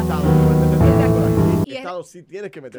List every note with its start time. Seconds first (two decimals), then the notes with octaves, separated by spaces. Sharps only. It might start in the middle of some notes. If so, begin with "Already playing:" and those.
Already playing: E2 F#3
0.23 D#2 D#3 F#3 B3
0.80 A#1 A2 E3 A3
1.37 G2 E3 G#3